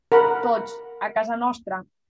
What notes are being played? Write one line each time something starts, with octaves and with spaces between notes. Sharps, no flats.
A#4 F#5 B5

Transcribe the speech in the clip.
tots a casa nostra,